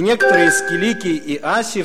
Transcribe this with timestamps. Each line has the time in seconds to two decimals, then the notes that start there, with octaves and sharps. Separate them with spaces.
0.20 G4 C5 G5 G6
0.34 G#6
0.47 G6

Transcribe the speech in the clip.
некоторые из Киликии и Асии